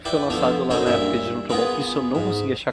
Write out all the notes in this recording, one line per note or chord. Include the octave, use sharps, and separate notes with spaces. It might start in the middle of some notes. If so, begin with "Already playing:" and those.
E4 B4 D5 G5
D3 F3 A3 B3
D3 F#3 C#4 D#4 A#4 C5
G2 A#2 E4 E5
B3 F4 G#4 A#4 B4
G#2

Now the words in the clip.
que foi lançado lá na época de Dino Trovão, isso eu não consegui achar